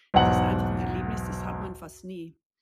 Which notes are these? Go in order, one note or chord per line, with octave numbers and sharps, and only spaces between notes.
B1 E2 G#2 F#5 F#7